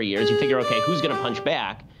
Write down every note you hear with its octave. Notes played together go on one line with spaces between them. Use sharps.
G#4
D5
G4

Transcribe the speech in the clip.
years, you figure, okay, who's going to punch back?